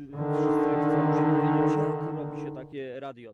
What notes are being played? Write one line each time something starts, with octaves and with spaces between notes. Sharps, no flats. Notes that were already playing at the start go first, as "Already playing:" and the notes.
D3 D#3